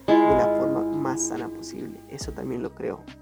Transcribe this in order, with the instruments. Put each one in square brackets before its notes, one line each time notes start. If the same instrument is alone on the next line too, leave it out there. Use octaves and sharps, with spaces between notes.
[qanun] G#3 E4 F4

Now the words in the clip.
de la forma más sana posible. Eso también lo creo,